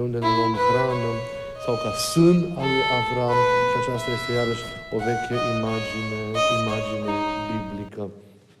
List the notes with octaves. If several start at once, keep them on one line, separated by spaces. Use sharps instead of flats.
E4
B4
C#5
D#5
A4
B4
E5
F#5
D#5
C#5
D#5
C#5
D#4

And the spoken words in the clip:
unde ne luăm hrană, sau ca sân al lui Avram, și aceasta este iarăși o veche imagine, imagine biblică.